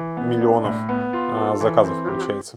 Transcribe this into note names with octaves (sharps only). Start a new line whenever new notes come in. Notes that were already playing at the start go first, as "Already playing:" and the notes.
Already playing: E3
B3
D4
A2
B3
F4
A4
E3
C4
G4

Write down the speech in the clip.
миллионов заказов получается.